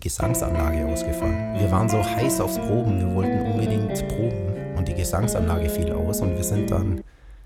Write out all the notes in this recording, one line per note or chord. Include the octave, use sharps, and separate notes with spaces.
F3 E4
A#2 E4
F3
A2 E4
F#3
A2 F4
D#4
F#3 E4
A2 A#3
F#3
A2 B3
A#3
F#3
A3
C#3 G3
F3
C#3
F3
A#2 G#3
A3
G#3
F3
A#2
F3
A2 G3